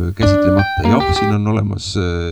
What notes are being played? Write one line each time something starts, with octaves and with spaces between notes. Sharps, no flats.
D4
G5
A#3
G4
G4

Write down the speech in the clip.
käsitlemata. jah, siin on olemas